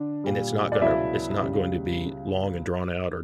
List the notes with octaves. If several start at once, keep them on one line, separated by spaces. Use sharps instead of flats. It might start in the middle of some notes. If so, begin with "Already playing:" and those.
Already playing: D3 D4
A#2 G3
D5
C#2 B2 F#3 E4 E5
C#2 C#3 G3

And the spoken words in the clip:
and it's not going to it's not going to be long and drawn out or